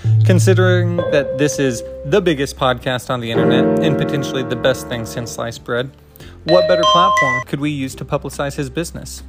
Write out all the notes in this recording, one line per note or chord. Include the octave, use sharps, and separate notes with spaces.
A2
C5
D#3 F3 A3 G4 A#4 C#5
D#5
C6
B6